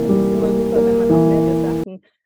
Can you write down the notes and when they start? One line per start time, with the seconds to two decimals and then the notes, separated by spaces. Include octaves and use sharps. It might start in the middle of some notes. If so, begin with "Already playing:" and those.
Already playing: C3 E3 A#3
0.09 G3
0.42 A#3
0.76 A#3
1.10 E3